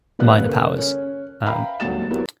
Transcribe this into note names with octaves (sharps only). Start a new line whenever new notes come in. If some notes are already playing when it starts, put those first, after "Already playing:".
D#1 A#2 G3 B4 F5 F#6
C#3 A4 A#4
C#4
E5 F5 G5 A#5 B5
D#1 G#1 D2 F#3 A6 E7
F#3 B3 E4 G4 A#4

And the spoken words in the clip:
minor powers. Um,